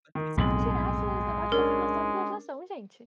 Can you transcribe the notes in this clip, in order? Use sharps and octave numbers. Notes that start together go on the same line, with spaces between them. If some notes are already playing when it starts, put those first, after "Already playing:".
D#3
B1 F2 A2 G#3 F#7
C#4 D4 A#4